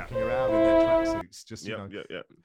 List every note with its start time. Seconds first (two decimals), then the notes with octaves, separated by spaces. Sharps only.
0.13 C5
0.51 E4